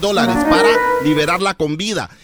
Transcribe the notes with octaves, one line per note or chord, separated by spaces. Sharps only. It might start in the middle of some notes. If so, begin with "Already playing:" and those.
A#3
F#3
D4
D#4
A#4
B4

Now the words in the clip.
dólares, para liberarla con vida.